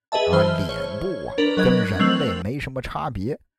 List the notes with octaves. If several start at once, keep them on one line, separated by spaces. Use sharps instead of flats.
G#4 B4 D#5 E5 A5
E3 C5 F6 G7
C#5
D4 A#4 B4
F#3 A#4 B4 D#5 F#6 G#6
F#3 A3 C4 E6 F7 F#7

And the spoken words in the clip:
啊，脸部啊跟人类没什么差别。